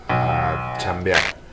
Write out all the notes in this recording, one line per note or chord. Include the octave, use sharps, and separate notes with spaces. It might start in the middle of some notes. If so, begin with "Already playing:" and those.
B1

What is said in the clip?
a chambear,